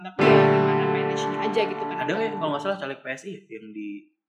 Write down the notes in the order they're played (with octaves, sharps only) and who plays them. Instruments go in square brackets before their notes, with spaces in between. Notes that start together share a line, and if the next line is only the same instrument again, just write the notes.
[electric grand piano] A#2 D3 [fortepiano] G3 A3 [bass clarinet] D4